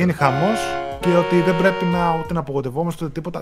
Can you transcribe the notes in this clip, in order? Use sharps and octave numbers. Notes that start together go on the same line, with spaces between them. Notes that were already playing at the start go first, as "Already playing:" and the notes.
C#3 F4 F#5
F#3 A#4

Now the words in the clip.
γίνει χαμός και ότι δεν πρέπει να, ούτε να απογοητευόμαστε ούτε τίποτα.